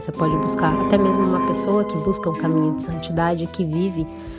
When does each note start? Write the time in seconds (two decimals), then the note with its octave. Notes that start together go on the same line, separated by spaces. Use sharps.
0.17 C3 F3 G#3 B3 C4 C6
2.37 C4 D#4